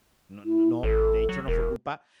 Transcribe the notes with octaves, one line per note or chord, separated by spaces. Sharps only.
E4
A1 A4
F#3
E1 A#4